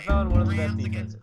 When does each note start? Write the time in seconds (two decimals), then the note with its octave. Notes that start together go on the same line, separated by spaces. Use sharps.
0.09 D2
0.30 F#2 A2